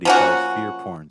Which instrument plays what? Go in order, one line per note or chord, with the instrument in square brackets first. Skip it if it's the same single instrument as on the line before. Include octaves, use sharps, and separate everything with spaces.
[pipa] F3 A#3 C#4 F#4